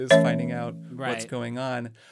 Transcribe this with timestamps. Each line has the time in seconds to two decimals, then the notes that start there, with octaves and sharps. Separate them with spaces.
0.11 E3 A3 C#4 C#5 E5